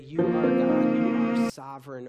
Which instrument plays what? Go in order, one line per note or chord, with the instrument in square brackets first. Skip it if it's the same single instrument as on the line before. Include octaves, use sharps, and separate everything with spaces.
[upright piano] F3 [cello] A#3
[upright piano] C4
D#4